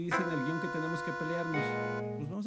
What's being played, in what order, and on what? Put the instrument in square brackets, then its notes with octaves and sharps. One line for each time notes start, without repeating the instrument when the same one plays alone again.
[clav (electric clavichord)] B3 C4 E4 [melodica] F4 B4
[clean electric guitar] A#2 D#5 F#5 [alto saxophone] G#3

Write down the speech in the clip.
dicen el guion que tenemos que pelearnos, pues vamos